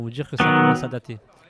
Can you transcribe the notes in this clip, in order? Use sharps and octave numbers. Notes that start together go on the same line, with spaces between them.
D#3 F#3 B3